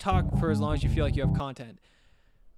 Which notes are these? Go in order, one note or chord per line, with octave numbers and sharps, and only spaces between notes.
F1 C#2 F#2 D3
A1 C#3 G3
G#2 G#3
F1 C#3
F#1 C#2 A2
A1 G2 C3 E3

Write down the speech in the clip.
talk for as long as you feel like you have content.